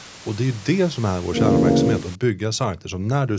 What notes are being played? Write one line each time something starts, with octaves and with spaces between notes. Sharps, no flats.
D2 C#3 E3 A#3